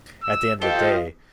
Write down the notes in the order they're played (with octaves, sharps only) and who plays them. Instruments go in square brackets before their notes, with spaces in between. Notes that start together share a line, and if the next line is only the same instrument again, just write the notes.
[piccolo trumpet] E6
[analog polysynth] F4 D#5 F5 [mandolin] G4 C5 [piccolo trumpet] A4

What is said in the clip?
at the end of the day,